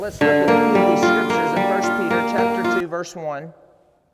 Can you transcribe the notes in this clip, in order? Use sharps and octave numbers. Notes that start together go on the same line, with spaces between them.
D3
A#3
G3
F4
A#3
G3
F4
A#3
A#3
F4